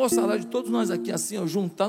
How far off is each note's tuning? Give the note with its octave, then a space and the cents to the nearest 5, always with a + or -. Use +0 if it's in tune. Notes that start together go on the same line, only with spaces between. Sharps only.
A#3 +0 F4 +0